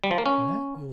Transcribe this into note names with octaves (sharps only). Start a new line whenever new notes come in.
G3
F3
A#3
C#4